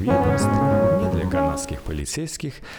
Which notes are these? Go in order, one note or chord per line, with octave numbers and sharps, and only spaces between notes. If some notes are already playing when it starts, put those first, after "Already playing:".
B3
F#2 A2 C#4
B3
E2 G#2
C#4
G#2 B2
G#2 B2
A2 C#3
G#2 B2
F#2 A2
F#2
E2
F#2
C#4